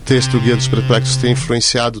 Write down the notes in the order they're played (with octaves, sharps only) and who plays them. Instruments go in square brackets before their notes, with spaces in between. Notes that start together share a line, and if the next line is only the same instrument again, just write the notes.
[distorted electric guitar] C3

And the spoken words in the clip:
texto, o Guia dos Perplexos, tenha influenciado